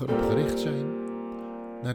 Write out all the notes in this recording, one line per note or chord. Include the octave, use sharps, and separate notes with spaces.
A#2 G3 C4 G4 A4 A#4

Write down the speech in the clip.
erop gericht zijn naar